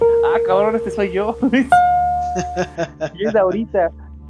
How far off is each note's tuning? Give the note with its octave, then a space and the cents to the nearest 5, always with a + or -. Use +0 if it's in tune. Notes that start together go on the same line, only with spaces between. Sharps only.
A#4 -5
F5 +40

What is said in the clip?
ah, cabrón, este soy yo. y es ahorita.